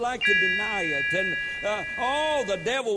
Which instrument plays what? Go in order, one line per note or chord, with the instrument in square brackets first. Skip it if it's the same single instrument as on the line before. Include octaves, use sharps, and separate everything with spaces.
[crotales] G#6 B6 D7 F7